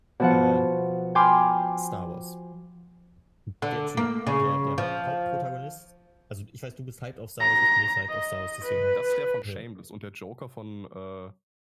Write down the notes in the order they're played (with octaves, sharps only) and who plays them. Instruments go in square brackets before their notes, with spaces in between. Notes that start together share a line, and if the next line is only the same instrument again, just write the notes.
[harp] B2 F3 F#5
G5 G#5 B5 C6 D6 F6
[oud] D3
A#3
C#3
F3
[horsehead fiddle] A#5
D#5
B4